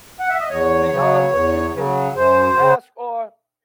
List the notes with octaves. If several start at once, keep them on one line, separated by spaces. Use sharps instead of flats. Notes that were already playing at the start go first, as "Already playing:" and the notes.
F#5
E5
D#5
E2 C#5
C#3 F#3
E2
C#3 F#3
F#2 C5
C#3